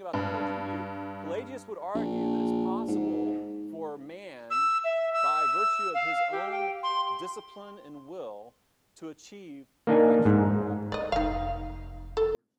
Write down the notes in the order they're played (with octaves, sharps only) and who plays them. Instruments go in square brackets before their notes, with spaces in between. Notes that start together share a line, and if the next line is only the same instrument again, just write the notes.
[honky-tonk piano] G2
[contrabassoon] A#1
G#2
[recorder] E6
E5
E6
F5
G4
G5
C6
[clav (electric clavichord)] A#3 D4 D#4 G#5
G#2
[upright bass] G#2 [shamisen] D5 D#5
[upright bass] F1 F3 [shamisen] D#4 F5
[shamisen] A4